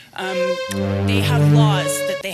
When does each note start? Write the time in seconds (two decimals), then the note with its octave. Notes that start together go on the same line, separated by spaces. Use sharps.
0.17 C5
0.67 G2
1.20 D3
1.69 C#5